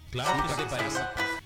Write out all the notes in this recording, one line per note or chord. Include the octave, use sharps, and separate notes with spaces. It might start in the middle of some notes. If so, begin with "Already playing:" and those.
D3 G3 F#5 A#5
G4
F#4 G#4
G#3 E4 G#4
C5 F#5
B3 E4 B4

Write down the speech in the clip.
Claro Sí, que para que salga, pues.